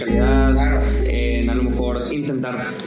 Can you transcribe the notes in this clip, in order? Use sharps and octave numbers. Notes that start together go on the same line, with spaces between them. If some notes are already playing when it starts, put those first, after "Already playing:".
A#1 G#3 C4 G#4 B6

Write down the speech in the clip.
calidad, en a lo mejor intentar